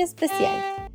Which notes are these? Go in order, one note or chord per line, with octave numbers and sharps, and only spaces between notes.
G4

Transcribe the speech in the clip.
especial.